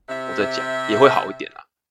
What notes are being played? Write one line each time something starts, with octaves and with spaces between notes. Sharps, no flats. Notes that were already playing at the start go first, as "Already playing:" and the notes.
C3 E5